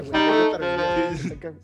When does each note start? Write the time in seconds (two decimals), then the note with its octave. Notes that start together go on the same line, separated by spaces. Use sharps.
0.13 G3 D#4
0.30 A3
0.61 F3
0.77 F3